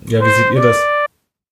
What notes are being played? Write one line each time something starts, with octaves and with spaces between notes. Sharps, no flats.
C5
D5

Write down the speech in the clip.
ja, wie seht ihr das?